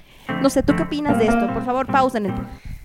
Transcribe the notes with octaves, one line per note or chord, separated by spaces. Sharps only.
F2 D3 A3 C4
F2 D3 A3 C4
A#2 G3 A#3 C4
A#3
A#2 G3 C4
A#2 G3 C4
A#2 G3 C4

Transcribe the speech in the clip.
No sé, ¿tú qué opinas de esto? Por favor, pausa en el programa.